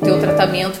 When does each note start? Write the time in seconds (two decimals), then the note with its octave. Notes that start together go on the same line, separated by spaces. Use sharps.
0.02 D#3 G#3 C#4 D5
0.27 D5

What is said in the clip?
teu tratamento,